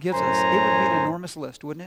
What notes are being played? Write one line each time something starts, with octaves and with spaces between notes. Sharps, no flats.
F#2 A2 C5 G#5 A#5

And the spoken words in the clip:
gives us, it would be an enormous list, wouldn't